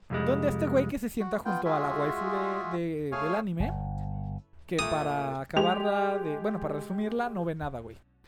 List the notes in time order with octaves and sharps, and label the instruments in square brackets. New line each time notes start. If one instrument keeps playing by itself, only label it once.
[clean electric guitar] C2 F2 G3 G#3
[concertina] F#4
B3 F4 G5
G#3 F4 F#4 G#4 E5
A3 G#4 C#5 F5 G#5
[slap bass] G1
[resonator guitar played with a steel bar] A#2 A3 [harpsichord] D#6
[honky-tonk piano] G#3 G4 F7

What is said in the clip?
Donde este güey que se sienta junto a la waifu de, de- del anime. Que para acabarla de. Bueno, para resumirla, no ve nada, güey.